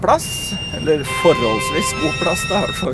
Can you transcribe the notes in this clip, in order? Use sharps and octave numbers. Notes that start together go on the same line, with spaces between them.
F7
G4 C5
E6 A#6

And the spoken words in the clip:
plass, eller forholdsvis god plass, da, i hvert fall